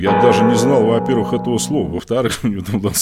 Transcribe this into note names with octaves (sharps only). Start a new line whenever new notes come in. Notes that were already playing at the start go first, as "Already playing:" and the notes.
B2 F#3 G#4 A#4 B4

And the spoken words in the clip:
Я даже не знал, во-первых, этого слова. Во-вторых,